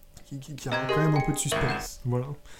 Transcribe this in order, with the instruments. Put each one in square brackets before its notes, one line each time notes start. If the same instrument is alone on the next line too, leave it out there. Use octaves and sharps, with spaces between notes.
[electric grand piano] C3 [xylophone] D#5 A#5 G#6
[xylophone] G4 A#4 [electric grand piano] G#4 D#5 C6
[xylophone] G5 C#7
[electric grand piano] G#1 C#2 [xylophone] A#4 E5 C#6
[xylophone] F#5 G6 E7